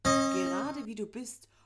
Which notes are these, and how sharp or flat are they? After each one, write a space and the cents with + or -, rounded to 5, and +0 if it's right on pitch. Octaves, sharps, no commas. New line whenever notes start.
C#4 -40 D#5 +0